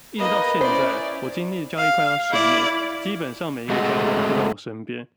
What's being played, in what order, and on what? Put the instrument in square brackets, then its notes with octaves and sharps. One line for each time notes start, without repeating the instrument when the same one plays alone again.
[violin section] A#3 D#4 [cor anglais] B4 [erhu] D#5
[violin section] C#4 E4 [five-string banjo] C5 [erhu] D5
[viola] F5
E4 D5
[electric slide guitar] G#3 A3 C4 F#4 G#4 D#5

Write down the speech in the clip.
一直到现在，我经历交易快要十年，基本上每一个交易日，它都在我身边。